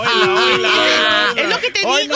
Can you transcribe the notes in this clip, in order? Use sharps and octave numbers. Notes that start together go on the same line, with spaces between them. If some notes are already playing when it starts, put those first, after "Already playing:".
F#4
D#4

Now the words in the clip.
Es lo que te Hoy digo.